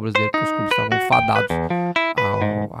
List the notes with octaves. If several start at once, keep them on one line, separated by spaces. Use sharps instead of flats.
C5
D#4
B4
F#4
G5
B4
E2
F3
E4
B4
G#2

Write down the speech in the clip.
brasileiro, porque os clubes estavam fadados a, a